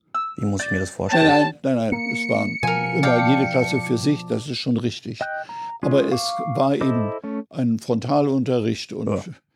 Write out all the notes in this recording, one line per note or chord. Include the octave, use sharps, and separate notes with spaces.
E6
D5 G6
G4 C#5 A5
A#3 C#7
B2 F3 A#4 G#5
D5 F5 G5 A5
D#5 G5 F#6 G6
A#5
G#3 C#4 F4
F5 C#6 D6
E4 A4 C5 D#5 D6
A3 C#4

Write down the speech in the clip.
Wie muss ich mir das vorstellen? Nein, nein, nein, nein. Es waren immer jede Klasse für sich, das ist schon richtig. Aber es war eben ein Frontalunterricht und ja.